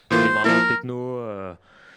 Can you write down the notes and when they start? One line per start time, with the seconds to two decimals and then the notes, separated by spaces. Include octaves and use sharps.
0.11 A2 E3 A#3 F4 C5
0.44 F3 A#3 E4 A#4